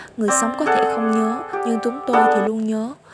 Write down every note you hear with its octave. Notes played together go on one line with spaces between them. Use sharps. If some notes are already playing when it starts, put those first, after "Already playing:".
C4 D5
G#4 A4 F#5
G4
B3 D4 G#4 A4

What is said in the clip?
người sống có thể không nhớ, nhưng chúng tôi thì luôn nhớ.